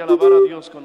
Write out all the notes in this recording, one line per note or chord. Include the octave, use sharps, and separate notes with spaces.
F4
G4